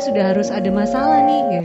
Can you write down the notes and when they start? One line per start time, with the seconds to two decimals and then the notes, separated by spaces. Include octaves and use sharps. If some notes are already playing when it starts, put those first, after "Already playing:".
Already playing: G3 C#4
0.09 A#2
0.41 F3 C#4
0.74 C#3 F5
0.96 G5
1.07 F3 C#4
1.18 F5
1.40 C#3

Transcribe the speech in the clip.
sudah harus ada masalah nih,